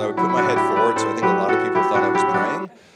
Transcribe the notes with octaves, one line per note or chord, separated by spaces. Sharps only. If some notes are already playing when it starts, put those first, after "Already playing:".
Already playing: A2 A3 D4 F#4
F#3 E4
E4
D4 F#4
A2
E4 G4
A3
B4 D5
A2 A4 C5
F#3 G4 B4
A2 F#4 A4
A3 E4 G4
D4 F#4
A2
E4 G4
F#3
D4 F#4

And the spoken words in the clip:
I would put my head forward, so I think a lot of people thought I was praying